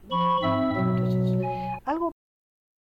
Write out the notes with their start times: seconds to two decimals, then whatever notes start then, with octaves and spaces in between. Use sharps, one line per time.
0.11 F3 B5 C#6
0.43 G#2 C4 E5 E6
0.77 B2 F#3
1.43 G#5